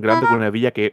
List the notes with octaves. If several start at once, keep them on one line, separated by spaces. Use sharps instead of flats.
E4
A#4